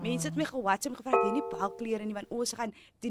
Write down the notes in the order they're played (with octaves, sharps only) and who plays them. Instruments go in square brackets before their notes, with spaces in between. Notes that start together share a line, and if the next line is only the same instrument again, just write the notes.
[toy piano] G4 A#4 F5 A5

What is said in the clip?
Mense het my ge-WhatsApp en gevra, "Het "Jy nie balklere nie want ons gaan die